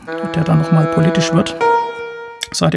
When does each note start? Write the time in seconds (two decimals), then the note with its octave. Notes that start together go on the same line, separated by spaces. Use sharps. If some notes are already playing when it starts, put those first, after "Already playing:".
0.08 E3
1.61 A#4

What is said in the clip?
der dann nochmal politisch wird. Seite